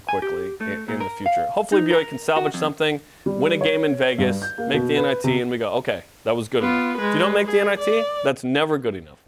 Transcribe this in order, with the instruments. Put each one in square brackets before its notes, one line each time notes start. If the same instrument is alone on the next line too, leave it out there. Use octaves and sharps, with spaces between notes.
[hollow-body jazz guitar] G#5
G4
A3
A#2
A#4
F5
D#4
A#4
F#4
F2
[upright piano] G3
C#5
G2
G6
A#3
B2
B4
C3
[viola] B3 F4
G#3 B4
G#4
D5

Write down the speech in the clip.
quickly in, in the future. Hopefully, BYU can salvage something, win a game in Vegas, make the NIT, and we go, okay, that was good enough. If you don't make the NIT, that's never good enough.